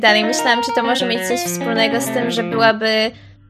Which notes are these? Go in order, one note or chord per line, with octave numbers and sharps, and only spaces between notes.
F4
D#4
A#4
A#4
A#4
C4
F#3
F#3
F4
F3
C#4
C#4
C3
A3
F3
F3
C#3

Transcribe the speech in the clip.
dalej. Myślałam, czy to może mieć coś wspólnego z tym, że byłaby